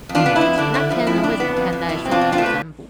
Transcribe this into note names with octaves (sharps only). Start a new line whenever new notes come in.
F2
D4 F4
B3
E4
F2
D3 D4
D3 E4
F3 E4
F2 E4
F2 D4
B3
F2
F2
B2 E4
C4
D4 F4
B2
D4 F4
A3
B4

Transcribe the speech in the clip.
了解。那 Ken 呢，会怎么看待算命或占卜？